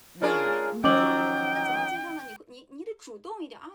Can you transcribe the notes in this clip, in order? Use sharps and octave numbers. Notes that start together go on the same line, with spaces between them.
C#4 D4 F4 G#4 A#4
D#3 F3 F#3 C#4 D#5 G5 D6 F#7